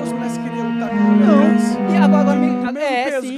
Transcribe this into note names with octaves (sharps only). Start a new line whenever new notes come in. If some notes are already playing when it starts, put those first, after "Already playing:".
Already playing: E3 A#3
A#3
G#3 A#3
G3 B3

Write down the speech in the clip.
fosse mulher, você queria lutar com mulher não. trans? E agora, agora Do- me- do mesmo é, peso sim.